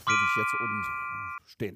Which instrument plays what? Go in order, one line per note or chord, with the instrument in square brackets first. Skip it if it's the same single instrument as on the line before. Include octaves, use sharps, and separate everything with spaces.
[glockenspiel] C6 D6 F6 B6 D7 D#7